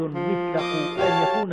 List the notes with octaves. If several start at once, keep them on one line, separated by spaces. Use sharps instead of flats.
F3
D#5 D6
F#4 G4 C#5 F5 A5